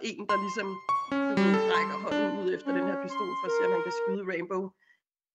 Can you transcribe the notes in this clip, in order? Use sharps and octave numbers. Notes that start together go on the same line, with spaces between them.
C6
C#6
C#4
G3
A4
C6
D4
C#4
C6
A#4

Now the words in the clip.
en, der ligesom du ved, rækker hånden ud efter den her pistol, for at se, om han kan skyde Rainbow.